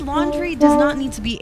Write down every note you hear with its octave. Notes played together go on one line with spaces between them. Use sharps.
D4
D4